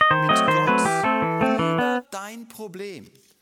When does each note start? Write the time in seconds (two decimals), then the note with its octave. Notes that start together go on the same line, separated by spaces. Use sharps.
0.01 D#5
0.11 D#3 C5
0.29 F#3 A3 C4 D#5
0.48 D#3 C5
0.67 F#3 A3 C4 B4
0.85 E3 G4
1.03 A3 C4 A4
1.22 E3
1.41 A3 C4
1.59 E3
1.78 B3